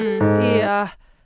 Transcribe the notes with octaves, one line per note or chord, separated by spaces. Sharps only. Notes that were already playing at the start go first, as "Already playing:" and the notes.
Already playing: A4
G#2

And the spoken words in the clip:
Mm. är